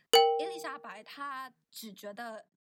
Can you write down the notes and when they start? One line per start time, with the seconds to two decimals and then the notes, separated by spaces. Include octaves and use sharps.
0.13 A#4 G5